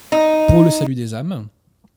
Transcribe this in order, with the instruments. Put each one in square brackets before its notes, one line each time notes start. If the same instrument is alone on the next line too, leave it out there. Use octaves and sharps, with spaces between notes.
[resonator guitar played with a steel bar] D#4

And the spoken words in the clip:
pour le salut des âmes,